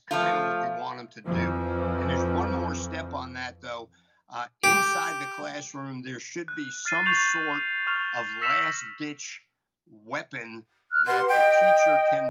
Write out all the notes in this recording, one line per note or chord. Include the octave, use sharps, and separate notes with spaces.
F3 A3 F4
F2 E3 F3
G4
F#6
F6 A6 C7 D#7
C#6 G6 A6 C7 F7 F#7
C#6 F6 F7
E6 A#6 B6 C#7 E7 F7
F6 F#6
G4 B4 F#5 C6
D#5 G5